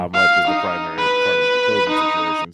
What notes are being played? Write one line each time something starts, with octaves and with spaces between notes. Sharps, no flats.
F5
D#4
B4
D#4